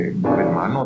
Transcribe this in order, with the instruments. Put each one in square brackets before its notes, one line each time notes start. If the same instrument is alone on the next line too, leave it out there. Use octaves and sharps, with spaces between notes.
[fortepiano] B1 C#3 E3 D4 G#5 C#6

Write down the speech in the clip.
llave en mano,